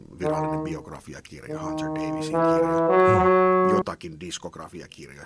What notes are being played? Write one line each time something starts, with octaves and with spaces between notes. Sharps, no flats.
D#3
D#3
E3
E3
F#3
F#3